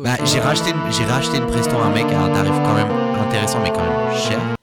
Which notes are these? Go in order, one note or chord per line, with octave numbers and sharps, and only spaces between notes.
D3 A3
D#3
D#3
E3
A3
A#3
E3
D#3
D3
D#3
D3
B3
C3 A#3
A3
B2
A#2